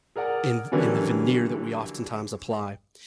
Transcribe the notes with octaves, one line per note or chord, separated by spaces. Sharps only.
G#4 A#4 D5 F#5 A#5
D3 E3 F#3 G3 A#3 C#4